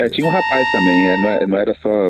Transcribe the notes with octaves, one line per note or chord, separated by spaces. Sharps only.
A5 A#5